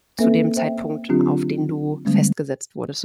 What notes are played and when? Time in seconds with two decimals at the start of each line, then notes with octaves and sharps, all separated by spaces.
0.19 A#3 C4 C#4 A4 B4 E5
0.56 C5 E5 G5
1.09 D3 F#3 C4 D4 F4 G4
2.05 D3 G3 G#3 A#3 B3 C#4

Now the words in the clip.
zu dem Zeitpunkt, auf den du festgesetzt wurdest.